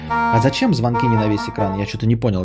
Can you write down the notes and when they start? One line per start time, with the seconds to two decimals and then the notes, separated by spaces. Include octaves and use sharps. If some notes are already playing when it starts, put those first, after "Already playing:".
Already playing: D#2
0.10 A#3 A#4
0.94 A#3 A#4
1.06 A#4
1.16 A3 A4
1.36 A#3 A#4
1.58 A3 A4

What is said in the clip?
А зачем звонки не на весь экран? Я что-то не понял.